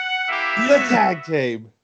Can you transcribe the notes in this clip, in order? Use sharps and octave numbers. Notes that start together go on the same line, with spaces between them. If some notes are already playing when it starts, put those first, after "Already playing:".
Already playing: F#5
A#3 E4 G4 E5
B3 F#4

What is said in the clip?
The tag team.